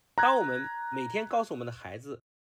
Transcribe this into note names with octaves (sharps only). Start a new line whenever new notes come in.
A#5 F#6 G#6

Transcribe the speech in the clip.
当我们每天告诉我们的孩子，